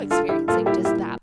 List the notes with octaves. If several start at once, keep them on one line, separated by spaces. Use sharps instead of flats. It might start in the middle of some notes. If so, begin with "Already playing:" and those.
Already playing: G2 D3 G3
F4 A4
E4 G4
A#2 G3 A#3 F4 A4
E4 G4
E4 G4